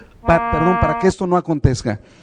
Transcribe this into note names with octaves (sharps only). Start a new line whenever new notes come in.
A#3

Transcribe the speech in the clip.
perdón, para que esto no acontezca?